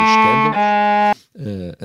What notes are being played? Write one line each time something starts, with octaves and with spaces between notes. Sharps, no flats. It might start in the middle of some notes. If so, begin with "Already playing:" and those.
Already playing: A3
G#3